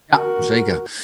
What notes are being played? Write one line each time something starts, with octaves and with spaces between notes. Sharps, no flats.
F#4 A#4